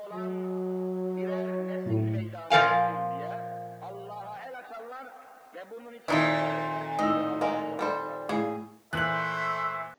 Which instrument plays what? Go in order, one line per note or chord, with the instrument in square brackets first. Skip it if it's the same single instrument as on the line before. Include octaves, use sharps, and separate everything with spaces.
[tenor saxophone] F#3
[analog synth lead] C#5
A2
[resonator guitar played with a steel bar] A#2 F3 A#4 F5 G#5
[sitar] F2 A#2 D#3 [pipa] F3 D#4 E4
[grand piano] A2 D#4 E6 [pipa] D#5
[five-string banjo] G#3 A#3 A#4
G3 A4 C5
[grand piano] A2 [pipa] C#3 [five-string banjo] G#4
[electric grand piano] A#2 E3 [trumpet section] A3 E4 C5 [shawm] E5 [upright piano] F#6 F#7